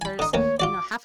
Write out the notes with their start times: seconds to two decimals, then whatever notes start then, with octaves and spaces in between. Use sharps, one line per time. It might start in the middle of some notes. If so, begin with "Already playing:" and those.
0.01 G#5 B5
0.19 D3 D#4 D#6
0.33 D2 D#3 A#3 C#5
0.60 F4 F#4 D5 D6